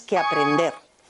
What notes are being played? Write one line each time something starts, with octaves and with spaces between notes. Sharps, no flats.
G#5 C#6 D#6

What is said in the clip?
que aprender.